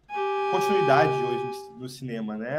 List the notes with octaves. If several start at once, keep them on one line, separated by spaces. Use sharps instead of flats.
G4 G#5